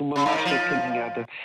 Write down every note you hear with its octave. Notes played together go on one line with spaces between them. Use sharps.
C#3
G#2
D#3
F3